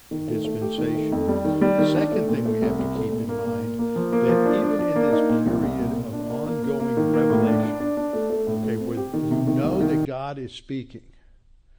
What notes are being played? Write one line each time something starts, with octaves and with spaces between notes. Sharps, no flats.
D#3
A3
A3
G4
D#3
A3
F2
G3
D#3
G3
D#3
D4
A3
A#2
A3
C2
C2
A3
A#2
A#3
A#2
A#3
A#3
F3
A#3
F3
D4
D4
D4
A#3
D#4
A#2
C2
C2
A#2
A#2
D4
A#3
A#3
A#3
A#3
D#3
A#3
A2
D4
D4
D4
D4
A3
A3
A2
A3
C4
G4
D#3
C3
D#3
C2
D#3